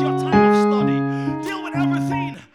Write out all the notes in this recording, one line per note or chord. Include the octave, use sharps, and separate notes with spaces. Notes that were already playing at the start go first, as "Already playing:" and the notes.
Already playing: C#3 F#4 F#5
G#3 G#4 G#5
C#3
D#4
C#3
A#5